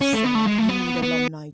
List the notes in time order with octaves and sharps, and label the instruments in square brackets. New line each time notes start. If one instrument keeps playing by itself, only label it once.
[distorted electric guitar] C#4
A3
B3
A3
G#3
A3
B3
B3